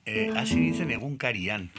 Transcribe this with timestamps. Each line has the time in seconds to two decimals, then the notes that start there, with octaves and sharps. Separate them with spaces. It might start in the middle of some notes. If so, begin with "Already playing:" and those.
0.15 A3
0.50 E2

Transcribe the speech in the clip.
eh, hasi nintzen egunkarian